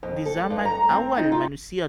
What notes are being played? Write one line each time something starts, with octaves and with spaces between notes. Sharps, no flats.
F2
A4
G2
A#5
C4
D#4
F4